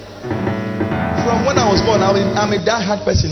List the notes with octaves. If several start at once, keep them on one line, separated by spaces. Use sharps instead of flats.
B2
A2
G2
A2
A2
E2
F2
E2
G2
F2
B2
A2
A2
B2